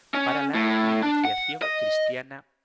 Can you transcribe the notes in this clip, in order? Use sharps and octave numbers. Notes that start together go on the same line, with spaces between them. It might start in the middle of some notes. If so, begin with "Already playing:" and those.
C#4
A2
D4
F#5
D#5